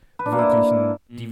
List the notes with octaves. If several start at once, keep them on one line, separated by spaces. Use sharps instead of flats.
B4
D4
A#3
E4